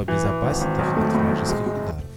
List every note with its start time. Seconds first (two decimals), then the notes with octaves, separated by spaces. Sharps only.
0.08 E3
0.26 E3
0.44 G#1
0.61 G#1
0.79 B1
0.97 A3
1.14 A2
1.31 A2
1.49 G#3
1.66 G#3